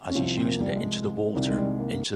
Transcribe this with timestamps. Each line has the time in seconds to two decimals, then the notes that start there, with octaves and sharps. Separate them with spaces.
0.09 C#4
0.15 C2 C3 F3 C4
0.37 C4
0.46 A#3
0.61 G3
0.76 G#3
1.34 C2 C3 D#3 G3
1.50 G#3
1.58 G3
1.65 G#3
1.79 A#3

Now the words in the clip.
as he's using it into the water, into